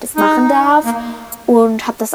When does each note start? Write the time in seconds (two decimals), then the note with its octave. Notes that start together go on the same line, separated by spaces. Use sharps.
0.16 D#4
0.85 A#3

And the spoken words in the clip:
das machen darf und habe das